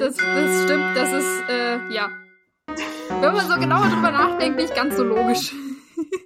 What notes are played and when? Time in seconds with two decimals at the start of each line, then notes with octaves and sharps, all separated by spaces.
0.19 F#3 F#4 F#6 C7
2.68 D#4
3.10 F#3
3.55 C3
3.82 A2
4.02 C#4
4.19 F4
4.39 C4
4.58 B4
4.71 C#5
4.90 G3
5.16 F#4